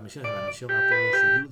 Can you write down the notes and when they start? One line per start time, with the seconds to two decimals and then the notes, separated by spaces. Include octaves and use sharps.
0.24 D5
0.69 G4
0.92 B4
1.13 G4